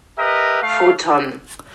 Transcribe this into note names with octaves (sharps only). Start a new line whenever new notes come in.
G4 A#4 B4 D#5 E5
A3 F5